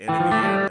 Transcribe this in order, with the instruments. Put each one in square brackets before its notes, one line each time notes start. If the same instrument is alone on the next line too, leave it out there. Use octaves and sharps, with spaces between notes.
[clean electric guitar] E3 [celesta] G5
[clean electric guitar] F3
[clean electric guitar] A3 [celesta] D6
[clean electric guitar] G3